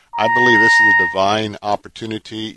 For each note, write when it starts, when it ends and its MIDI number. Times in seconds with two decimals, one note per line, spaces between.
0.16 1.22 82